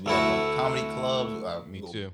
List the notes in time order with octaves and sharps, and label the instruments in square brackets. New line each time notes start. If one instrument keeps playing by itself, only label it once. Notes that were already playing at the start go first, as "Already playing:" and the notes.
[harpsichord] D2 A3 E4 F#4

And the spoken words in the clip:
We love going to comedy clubs. Uh, Me too.